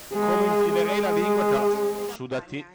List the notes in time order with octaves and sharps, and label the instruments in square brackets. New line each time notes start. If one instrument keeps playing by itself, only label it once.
[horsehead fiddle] G#3
G#3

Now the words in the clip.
come infilerei la lingua tra la... Sudati.